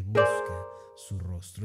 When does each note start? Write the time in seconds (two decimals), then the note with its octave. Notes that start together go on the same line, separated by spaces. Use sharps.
0.15 G#4 A#4 C5 D5